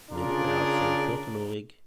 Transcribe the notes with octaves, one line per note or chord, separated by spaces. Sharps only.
C#3 D4 F4 G#4 A#4 D5